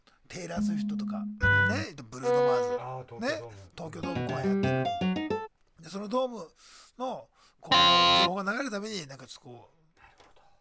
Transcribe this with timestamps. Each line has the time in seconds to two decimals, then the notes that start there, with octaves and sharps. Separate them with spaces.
0.56 G#3 A#3
1.43 G2 B4
2.23 B3
4.03 C#4
4.15 B2
4.29 C3
4.43 G3
4.63 C3
4.85 F5
5.01 F#3
5.16 D#4
5.30 A4
7.72 C4 F4